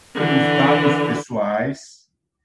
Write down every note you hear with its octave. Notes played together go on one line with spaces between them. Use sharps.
D3 E3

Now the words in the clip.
os dados pessoais